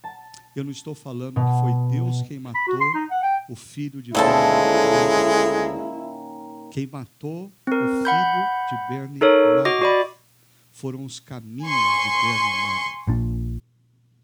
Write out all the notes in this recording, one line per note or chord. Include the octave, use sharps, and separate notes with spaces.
A5
B2
B5
F#4
C6
D#4
F#5
G5
D2 D#3 G#3 A#3 C#4 E4 A4 A5
C4 A#4
F#5 B5 G6
D#4 A4 A#4 C#5
F#4 D#5 D6 A#6
F#4 D5 B5
G#5 C6 C#6
A#1 A#2 D4